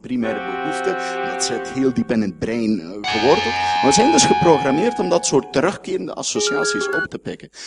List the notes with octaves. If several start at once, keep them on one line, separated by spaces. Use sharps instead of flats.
F3 C4 F#4 G4
F#5 G#5
G#4
F6
G#6
G4
F#6